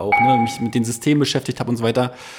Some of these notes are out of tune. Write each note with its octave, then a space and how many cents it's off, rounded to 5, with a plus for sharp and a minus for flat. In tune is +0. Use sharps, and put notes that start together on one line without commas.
G#5 -40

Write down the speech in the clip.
auch, ne, mich mit den Systemen beschäftigt habe und so weiter,